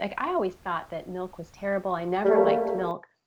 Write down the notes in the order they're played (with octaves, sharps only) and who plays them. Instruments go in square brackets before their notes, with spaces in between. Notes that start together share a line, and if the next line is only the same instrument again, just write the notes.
[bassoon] G3
A3
A#3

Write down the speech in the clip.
Like I always thought that milk was terrible. I never liked milk.